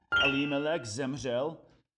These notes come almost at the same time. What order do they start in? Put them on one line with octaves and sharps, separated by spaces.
F6 G7 F7 E7